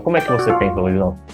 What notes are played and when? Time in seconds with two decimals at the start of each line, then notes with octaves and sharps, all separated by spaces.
0.17 G5
0.28 D5
0.39 F#4
0.50 F4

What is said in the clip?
Como é que você pensa, Luizão?